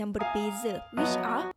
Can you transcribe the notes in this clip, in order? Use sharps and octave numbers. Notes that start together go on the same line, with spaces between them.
F5 G#5 A#5 D#6
F#3 B3 D#5 F#5 A5
F#4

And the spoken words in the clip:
yang berbeza which are